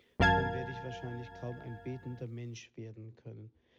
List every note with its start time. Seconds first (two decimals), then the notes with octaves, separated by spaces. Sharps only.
0.20 G#1 F#2 A#4 F5 A5 G#6